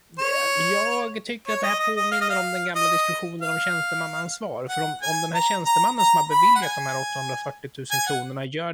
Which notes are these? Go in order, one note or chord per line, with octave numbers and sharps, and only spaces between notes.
C#5
C#5
D#5
D#5
D#5
F5
D#5
F5
D#5
F5
F#5
G#5
A#5
A#5
A#5
B5
F#5
G#5
G#5
F#5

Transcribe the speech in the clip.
Jag tycker att det här påminner om den gamla diskussionen om tjänstemannaansvar. För om, om den här tjänstemannen som har beviljat de här 840 000 kronorna gör